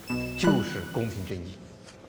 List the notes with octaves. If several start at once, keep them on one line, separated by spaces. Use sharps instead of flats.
B1 B2 E7
G3 B5 F#6